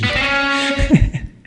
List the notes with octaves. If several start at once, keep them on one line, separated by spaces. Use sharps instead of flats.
B3
D5
C4
C#4